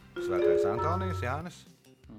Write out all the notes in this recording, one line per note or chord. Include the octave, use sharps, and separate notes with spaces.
F4
G#4 D5
F#2 E6